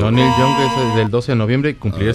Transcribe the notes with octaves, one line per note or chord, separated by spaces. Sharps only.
A#3 B5